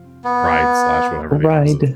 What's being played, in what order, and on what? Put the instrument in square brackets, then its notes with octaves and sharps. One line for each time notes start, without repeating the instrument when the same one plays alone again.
[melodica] B3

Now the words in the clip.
pride slash whatever the Pride.